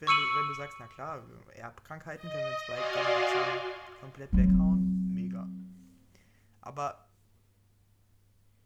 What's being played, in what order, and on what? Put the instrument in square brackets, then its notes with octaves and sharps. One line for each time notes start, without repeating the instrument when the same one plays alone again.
[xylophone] C#6 E6 C#7 D#7 F#7
[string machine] D#5
F#4 D5 D#5 F5 G#5 C6
[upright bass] F#3 C4